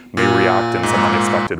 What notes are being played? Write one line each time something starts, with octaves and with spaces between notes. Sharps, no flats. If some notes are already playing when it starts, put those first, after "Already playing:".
A#2
G#2
A#2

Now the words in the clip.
may react in some unexpected